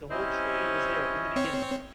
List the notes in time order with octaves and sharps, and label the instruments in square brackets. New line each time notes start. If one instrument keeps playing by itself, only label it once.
[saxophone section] G3 C4 C5 [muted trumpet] C#4 [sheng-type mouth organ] E4 D#5
[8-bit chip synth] C4 C#5